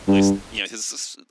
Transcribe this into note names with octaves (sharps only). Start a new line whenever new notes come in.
G2